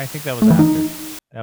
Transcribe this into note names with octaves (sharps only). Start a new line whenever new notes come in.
A3
E3
D#4